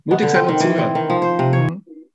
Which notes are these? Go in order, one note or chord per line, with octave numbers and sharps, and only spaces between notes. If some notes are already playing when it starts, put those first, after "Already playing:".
B3
D3
C4
D#3
E3
C4
D#3
F3
C5
C3
C#5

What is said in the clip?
Mutig sein und zuhören. Mhm.